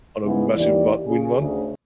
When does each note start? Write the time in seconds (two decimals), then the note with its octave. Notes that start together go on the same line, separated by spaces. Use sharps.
0.24 G#2 C#3 G#3 B3 E4
0.55 D#2 E3 G4 D5
1.06 C#3 G#4
1.38 D2 C#3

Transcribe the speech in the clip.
on a massive run, win run.